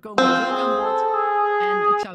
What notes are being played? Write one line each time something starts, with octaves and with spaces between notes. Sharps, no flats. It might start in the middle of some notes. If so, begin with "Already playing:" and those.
C4 F4
G#4
A4
G#4